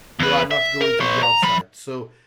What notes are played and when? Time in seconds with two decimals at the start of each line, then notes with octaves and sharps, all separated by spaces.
0.19 E2 B4
0.51 E5
0.81 A#4
1.00 B4 C#5
1.23 A#5
1.42 F3 B5